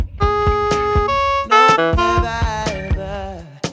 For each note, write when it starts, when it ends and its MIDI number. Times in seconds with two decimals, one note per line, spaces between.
0.21 1.04 68
1.08 1.42 73
1.52 1.74 69
1.78 1.91 52
1.98 2.21 65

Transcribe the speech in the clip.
No, have I ever,